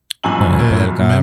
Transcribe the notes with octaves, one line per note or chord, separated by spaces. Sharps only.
A#1 F#2 B2 G#5 E6 F#7